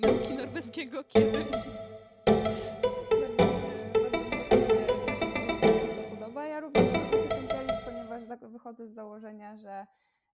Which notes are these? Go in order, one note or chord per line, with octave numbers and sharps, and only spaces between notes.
B2 A3 E5
A2 A3
D5
E5
D2 D3 A3 E5
E5
B4
A4
F#2 D3 A3 B4
A4
E4
D4
B2 A3 F#4
A4
B4
D4
E4
D4
E4
D2 D3 A3 E4
B2 F#3 A3 D4
E4
A4
E5
E5
E5